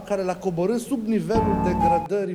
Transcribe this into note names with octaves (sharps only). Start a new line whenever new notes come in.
A1 F#2 A2 A5
G#5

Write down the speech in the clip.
care l-a coborât sub nivelul degradării